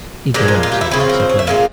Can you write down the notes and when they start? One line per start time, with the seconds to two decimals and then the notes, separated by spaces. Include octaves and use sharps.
0.34 A#2 F3 G#3 G4
0.48 F4
0.63 F4
0.72 G4
0.81 E4
0.91 C#3 F3 C4 E4
1.00 F4
1.09 A#4
1.20 C5
1.29 C#5
1.39 E5
1.47 A#2 G#3 C4 F5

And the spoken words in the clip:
y que bueno, se, se fueron.